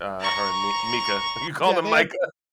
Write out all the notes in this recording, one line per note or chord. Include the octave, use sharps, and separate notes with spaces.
A#5 C#6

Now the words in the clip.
Uh, her and Mi- Mika. You called Yeah, him Micah.